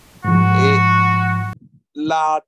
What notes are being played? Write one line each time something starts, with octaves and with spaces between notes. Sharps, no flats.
G#2 F3 F#4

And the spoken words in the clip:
Eh, la